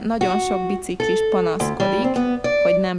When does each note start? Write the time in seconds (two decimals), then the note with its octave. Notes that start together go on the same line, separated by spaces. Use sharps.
0.21 F#4
1.00 A4
1.60 D2
1.80 G3
2.04 C4
2.16 B3
2.44 D5